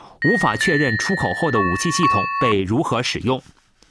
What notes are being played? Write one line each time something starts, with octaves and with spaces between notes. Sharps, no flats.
A#6
A6
C#6
C#6